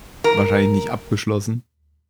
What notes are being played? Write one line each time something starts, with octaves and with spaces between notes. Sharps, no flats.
A#4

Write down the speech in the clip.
wahrscheinlich nicht abgeschlossen.